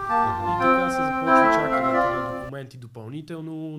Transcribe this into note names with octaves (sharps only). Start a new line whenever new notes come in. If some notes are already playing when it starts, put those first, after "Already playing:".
Already playing: G4
A#3 A5
F4
F4
C4 G5
C4
C4
C4
E4 G5
A3 E5
C4
F4 F5
E5
F4 D5
C4
C4